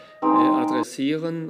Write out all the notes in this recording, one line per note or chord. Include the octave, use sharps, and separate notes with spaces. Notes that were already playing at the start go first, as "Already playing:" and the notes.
Already playing: D#5
G#3 C4 D#4